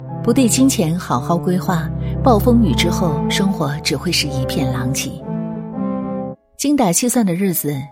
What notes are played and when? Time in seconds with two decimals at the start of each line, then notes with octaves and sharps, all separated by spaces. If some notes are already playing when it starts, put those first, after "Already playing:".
Already playing: D2 C3
0.10 E3
1.12 D3
1.63 C2 C3 E3
2.15 E3
2.66 E3 A3
3.68 D2 C3
4.20 G3 C4
5.22 E3 A3
5.73 E2 C3 G3 C4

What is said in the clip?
不对金钱好好规划，暴风雨之后，生活只会是一片狼藉。精打细算的日子